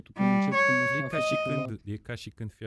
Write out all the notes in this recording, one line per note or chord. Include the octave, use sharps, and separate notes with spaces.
G3
C#5
D#5